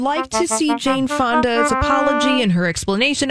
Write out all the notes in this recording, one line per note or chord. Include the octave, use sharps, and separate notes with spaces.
C4
A3
A3
A#3
C4
D4
D#4
D4
C4
D4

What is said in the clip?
like to see Jane Fonda's apology and her explanation